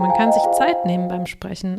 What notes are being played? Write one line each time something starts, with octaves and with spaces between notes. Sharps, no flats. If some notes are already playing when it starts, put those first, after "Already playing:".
Already playing: F4 G#4 C5 G5 A#5
F5 G#5
D#5 G5
F4 G#4 C5 F5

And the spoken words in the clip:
Man kann sich Zeit nehmen beim Sprechen.